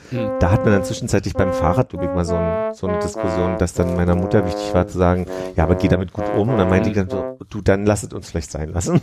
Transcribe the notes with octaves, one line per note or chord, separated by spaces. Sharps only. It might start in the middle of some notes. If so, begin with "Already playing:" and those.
C4
C4
C#4
A3
G#3
A2
C3
G#2
F#2
F#2
G#2
A2
C3